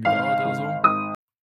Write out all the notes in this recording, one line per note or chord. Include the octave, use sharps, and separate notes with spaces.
G#1 F5
G#1
G#1 D#6